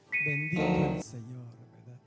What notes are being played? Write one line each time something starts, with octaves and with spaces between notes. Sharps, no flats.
B6 C#7 D#7
D2 D#3 F3 F#3